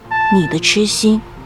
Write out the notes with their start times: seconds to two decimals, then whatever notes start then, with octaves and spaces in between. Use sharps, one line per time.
0.11 A5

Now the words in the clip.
你的痴心，